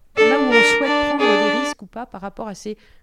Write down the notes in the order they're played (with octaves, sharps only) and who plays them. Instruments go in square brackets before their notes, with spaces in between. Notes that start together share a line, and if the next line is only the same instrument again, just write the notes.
[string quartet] D4 D5 [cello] A4
[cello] A#4
[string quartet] D4 D5
[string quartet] D4 D5 [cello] G#4